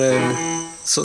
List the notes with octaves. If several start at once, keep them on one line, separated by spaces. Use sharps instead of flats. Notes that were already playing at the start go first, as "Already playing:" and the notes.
G#2
E3
B2
E3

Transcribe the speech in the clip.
är, så,